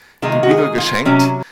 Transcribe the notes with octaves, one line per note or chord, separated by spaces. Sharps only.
C3 D#3 G#3 F4
F#4
G#4
F4
C3 F#3 C#4